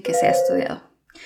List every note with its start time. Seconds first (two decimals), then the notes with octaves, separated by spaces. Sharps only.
0.06 B4
0.14 F5
0.22 C#5
0.30 C5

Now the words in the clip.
que se ha estudiado.